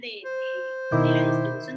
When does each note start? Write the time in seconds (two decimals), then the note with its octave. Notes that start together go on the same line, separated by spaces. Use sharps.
0.25 C5
0.92 B2 D#3 E4 D6 G6